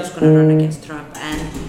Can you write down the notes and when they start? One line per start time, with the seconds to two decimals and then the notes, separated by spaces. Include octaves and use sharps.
0.21 D#3